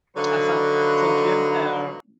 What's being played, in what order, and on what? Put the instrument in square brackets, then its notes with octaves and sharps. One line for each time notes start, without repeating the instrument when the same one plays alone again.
[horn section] D3 F3 F#3 D#4 B4